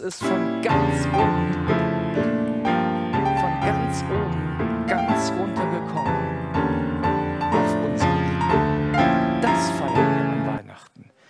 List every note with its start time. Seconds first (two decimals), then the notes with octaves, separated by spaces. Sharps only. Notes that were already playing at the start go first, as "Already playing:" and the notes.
0.21 A#2 G3 C#4 E4
0.69 E2 C#3 G3 D4 A5
1.14 G5
1.18 F2 D3 F3 A5
1.67 C#3 F3 A3 E4
2.15 A#2 A3 D4
2.65 G2 F3 A#3 G5
3.13 C#2 C#3 G3 A5
3.25 G5
3.37 A5
3.62 F2 C#3 F3 G5
4.10 E2 C#3 F3
4.59 A#2 F3 A3 E4
4.88 F5
4.98 G5
5.08 A2 G3 C#4 E4 A5
5.56 A2 E3 G3 A#5
5.97 A#5
6.05 F2 C#3 E3 G3 A5
6.54 E2 D3 G3 A#3 C#4 A5
7.03 F2 D3 G3 D4 A5
7.41 A5
7.52 A2 F3 A3 D4 A#5
8.00 F2 C#3 F3 A5
8.41 A#5
8.49 D2 D3 A3 A5
8.94 F5
8.98 A#2 F3 C#4 E4 G5
9.47 G2 F3 C#4 E4 A#5
9.88 A#5
9.95 C#3 E3 A3 C#4 A5